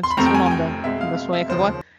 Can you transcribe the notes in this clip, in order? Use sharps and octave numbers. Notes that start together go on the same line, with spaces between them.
C6
B5
F2 C3 F3 A3 C4 A#5
G5
G#5
G#5
G5
B2 G#3 C4 E5
F5
F5
E5
D#2 C#3 F3 C5